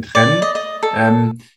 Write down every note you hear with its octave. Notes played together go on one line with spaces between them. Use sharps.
D5
D#5
D#5
A4